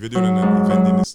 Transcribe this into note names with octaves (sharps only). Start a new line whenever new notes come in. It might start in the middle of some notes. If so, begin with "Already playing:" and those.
F#3
G#2
F#3